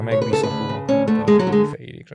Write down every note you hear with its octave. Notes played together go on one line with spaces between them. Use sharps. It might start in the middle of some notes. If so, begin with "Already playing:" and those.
Already playing: B2
D2 C#5
B4
C#3 A4
B4
D2
C#3
D2 C#4
D3 A3
F#2 G#3
F#3
D3
G#3